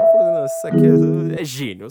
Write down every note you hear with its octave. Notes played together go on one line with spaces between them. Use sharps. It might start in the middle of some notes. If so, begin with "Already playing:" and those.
Already playing: E5
D#3 F#3 B3 E4 G#4